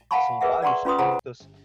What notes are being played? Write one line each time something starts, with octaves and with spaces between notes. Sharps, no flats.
F5 F#5 G#5 A5 B5 C#6
G#4 A#4 B4 E5 F#5
D5 F#5 A#5 C6 C#6
C#4 F4 B4 C6 D#6
F4 G#4 C5 F#5 G#5 A#5